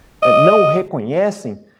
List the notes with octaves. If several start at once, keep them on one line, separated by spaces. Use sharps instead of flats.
D#5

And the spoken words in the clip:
eh, não o reconhecem,